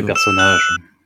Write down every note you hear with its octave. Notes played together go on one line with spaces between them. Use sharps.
E6 E7
F#6 F#7